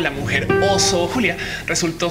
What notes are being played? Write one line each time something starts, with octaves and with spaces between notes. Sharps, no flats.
A1 F#2
G4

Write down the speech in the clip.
la mujer oso. Julia resultó